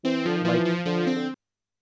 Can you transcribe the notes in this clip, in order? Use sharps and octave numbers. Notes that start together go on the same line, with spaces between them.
E3 C4
D3 F3
D#3
E3 F3
F3
D3 F3
C4
D3